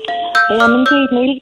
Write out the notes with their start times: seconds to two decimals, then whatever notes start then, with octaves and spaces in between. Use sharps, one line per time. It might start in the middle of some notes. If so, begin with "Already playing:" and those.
Already playing: A4
0.08 F5
0.35 F5 E6 G6
0.60 D5 D6 F6
0.86 C#5 E6 G6